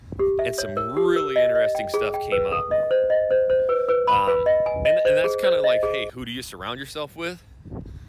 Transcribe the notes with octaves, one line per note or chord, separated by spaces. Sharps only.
G4
E5
C#5
A#4
G4
A#4
D#5
D#5
G5
G#4
G5
B4
A4
D#5
C5
D#5
C5
C5
B4
B4
B5
B4
D#5
G#5
D#5
C5
G#4
C5
D#5
G#4